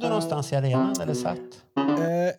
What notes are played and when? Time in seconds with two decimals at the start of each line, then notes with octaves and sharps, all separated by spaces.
0.03 E3
0.73 C3
1.07 B2
1.77 C#3
1.88 D3